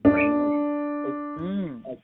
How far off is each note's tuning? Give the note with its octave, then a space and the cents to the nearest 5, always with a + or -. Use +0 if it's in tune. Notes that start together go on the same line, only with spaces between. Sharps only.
D4 -5